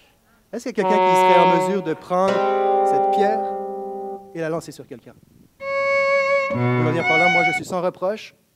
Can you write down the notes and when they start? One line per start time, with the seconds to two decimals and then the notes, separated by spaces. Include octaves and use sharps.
0.83 F#3
2.28 G3 G#3 C4
5.64 C#5
6.55 B2
7.03 F#5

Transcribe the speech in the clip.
Est-ce qu'il y a quelqu'un qui serait en mesure de prendre cette pierre et la lancer sur quelqu'un? Voulant dire par là, moi je suis sans reproche,